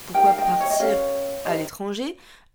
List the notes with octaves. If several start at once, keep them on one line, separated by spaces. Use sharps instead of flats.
D#4 G4 A#4 G5
F5
D#5 G5
C#5
D#5
C#4 G4 A#4 C#5 F5
D#4 G4 A#4 C5 D#5